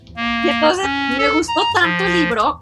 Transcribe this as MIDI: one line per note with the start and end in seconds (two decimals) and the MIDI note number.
0.16 0.67 58
0.82 1.17 61
1.18 1.39 69
1.48 1.72 82
1.83 2.30 53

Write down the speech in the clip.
y entonces me gustó tanto el libro